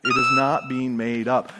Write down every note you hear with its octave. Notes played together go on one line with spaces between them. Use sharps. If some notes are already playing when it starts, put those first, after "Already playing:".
F6
D#6
E6